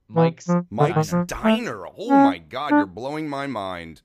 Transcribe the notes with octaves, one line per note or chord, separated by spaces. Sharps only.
E3
F3
D3
D#3
F3
A3
C#4
D4